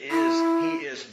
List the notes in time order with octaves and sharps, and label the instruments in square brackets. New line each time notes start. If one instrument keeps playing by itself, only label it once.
[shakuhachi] E4